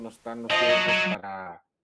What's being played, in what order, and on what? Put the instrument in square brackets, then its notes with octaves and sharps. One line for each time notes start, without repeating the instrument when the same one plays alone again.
[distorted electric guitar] F3 [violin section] D#5
[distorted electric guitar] F#3
F#3